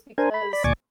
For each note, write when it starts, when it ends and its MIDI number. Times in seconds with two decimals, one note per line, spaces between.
0.18 0.30 62
0.18 0.30 70
0.18 0.30 72
0.18 0.30 80
0.34 0.52 83
0.53 0.64 74
0.53 0.64 83
0.64 0.73 38
0.64 0.73 46
0.64 0.73 74
0.64 0.73 80
0.64 0.73 85
0.64 0.73 86